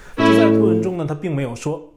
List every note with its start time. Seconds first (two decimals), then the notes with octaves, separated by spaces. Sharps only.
0.18 A2 C#4 E4